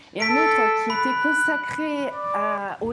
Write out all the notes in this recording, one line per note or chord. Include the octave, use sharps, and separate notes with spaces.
A4 B6 D7
B5 F#6
D5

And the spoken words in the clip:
et un autre qui était consacré au